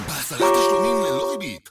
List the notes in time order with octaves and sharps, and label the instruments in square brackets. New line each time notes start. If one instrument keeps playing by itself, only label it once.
[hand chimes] F4 G4 C#5 A#5 C#6 D6